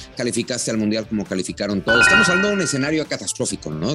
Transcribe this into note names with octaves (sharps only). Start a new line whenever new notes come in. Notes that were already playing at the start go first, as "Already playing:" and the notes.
F#6
F6
D#7
A#6
F6